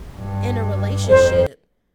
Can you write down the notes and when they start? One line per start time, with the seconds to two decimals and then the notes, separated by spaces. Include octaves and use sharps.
0.17 G2
1.09 F2 C5